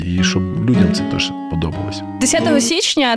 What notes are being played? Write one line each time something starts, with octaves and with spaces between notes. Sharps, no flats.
F#3
F#3 G#3 A3 D#4 E4 F#4
C#4
G2 D#4
G3 A#3 D4 E4 F4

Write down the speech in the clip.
і щоб людям це теж подобалося. 10 січня